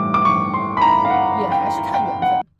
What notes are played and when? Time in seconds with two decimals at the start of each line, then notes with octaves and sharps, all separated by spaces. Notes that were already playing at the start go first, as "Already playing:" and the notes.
Already playing: A2 E3 G3 D6
0.14 D6
0.25 C#6
0.54 C6
0.77 B5
0.81 A#5
1.05 F5
1.10 F#5
1.52 G5
1.94 G5
2.22 F#5